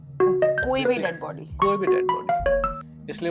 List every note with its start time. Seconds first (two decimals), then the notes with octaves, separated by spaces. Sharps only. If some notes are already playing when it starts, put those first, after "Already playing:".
0.20 F#4
0.42 D#5
0.58 G6
0.85 B4
1.05 G#6
1.62 C#6
1.87 F#4
2.09 B5
2.29 F5
2.46 C#5
2.64 E6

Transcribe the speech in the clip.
okay. कोई भी डेड बॉडी कोई भी डेड बॉडी इसलिए